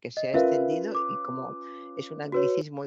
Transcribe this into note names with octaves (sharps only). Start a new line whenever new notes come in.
D#5
C#4 F4 A#4 B4 E5 F5
D6
F#4 B4 C#5